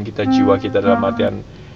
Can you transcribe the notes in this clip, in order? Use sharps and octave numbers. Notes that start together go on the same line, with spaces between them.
C4
A#3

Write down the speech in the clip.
kita jiwa kita dalam artian